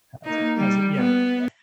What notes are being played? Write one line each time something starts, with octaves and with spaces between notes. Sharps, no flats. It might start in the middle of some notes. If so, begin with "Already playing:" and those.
A#3 D#4
G3
B3